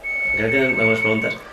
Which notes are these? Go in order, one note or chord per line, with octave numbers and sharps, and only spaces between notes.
C#7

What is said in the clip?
crec que en algunes preguntes,